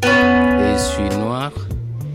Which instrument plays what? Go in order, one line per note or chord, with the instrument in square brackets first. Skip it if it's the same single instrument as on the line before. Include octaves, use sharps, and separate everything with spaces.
[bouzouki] B3 C#4